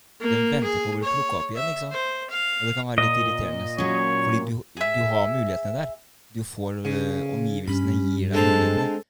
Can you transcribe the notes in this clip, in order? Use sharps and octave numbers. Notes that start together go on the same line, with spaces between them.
A#3
G#4
C#5
E5
C5
F5
A#2 D#5
F#3 C#4 C#5
G#4 E5
C#3
G2 C#4 B5
G#3 C4 D4 A4 A5 A#5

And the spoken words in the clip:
De venter på å bli plukka opp igjen, ikke sant? og det kan være litt irriterende. Fordi du, du har mulighetene der. Du får ø, Omgivelsene gir deg mulighetene